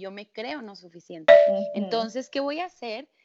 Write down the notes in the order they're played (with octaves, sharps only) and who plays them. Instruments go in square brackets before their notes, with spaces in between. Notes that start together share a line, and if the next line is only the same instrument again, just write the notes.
[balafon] D5 E5